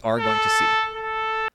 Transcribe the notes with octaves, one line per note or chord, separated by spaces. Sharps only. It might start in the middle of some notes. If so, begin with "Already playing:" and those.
A4
A4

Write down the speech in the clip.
are going to see?